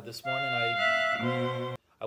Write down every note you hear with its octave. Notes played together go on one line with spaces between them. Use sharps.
F5
E5 F#6
B2 C5